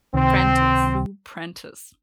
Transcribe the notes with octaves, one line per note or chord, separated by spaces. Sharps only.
C#2 C3 D#3 C4